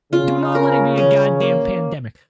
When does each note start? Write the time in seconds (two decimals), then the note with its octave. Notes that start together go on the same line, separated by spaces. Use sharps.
0.13 C#3 F4
0.55 A#4
0.98 C#4
1.40 A#3